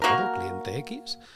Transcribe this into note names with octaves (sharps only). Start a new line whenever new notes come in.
A#3 F#4 A#4